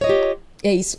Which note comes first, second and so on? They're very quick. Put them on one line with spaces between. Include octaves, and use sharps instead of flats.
C#5 D#5 F4 G4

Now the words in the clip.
É isso.